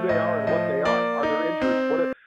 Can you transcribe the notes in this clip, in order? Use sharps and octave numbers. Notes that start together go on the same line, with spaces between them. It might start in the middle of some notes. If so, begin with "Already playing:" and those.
Already playing: F3 A3
A2 D#5
F3 D#5
A#3 D5
D#4
C4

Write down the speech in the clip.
they are and what they are. Are there injuries? What,